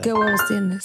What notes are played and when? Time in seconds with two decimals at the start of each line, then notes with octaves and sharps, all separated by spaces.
0.15 C6
0.21 G6
0.27 A6
0.33 C6
0.39 F6